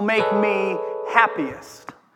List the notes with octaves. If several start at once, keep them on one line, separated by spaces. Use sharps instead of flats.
G#4 A4 B4 C#5 D#5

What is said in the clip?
make me happiest,